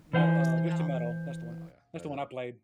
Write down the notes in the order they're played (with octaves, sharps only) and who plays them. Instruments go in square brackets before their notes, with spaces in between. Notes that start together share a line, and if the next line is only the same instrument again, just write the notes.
[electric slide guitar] E3 C5 F5 G#5